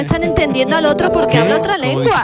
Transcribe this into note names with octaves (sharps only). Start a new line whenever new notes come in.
E2 C3 E3 A3
G3
E2 B2 G3
A3
A2 E3 A3